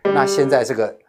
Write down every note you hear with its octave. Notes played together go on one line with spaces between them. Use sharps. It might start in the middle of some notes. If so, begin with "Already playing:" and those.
G3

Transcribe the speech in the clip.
那现在这个